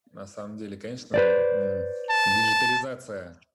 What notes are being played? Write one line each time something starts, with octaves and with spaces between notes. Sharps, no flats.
B4 C5 D5
A5